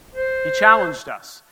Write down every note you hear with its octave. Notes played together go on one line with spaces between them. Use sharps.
C5